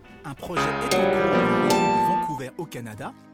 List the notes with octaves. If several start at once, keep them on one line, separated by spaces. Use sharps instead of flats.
C#2 C#3 D#6
A#1 F#3 G3
F3 A#3 B3
A5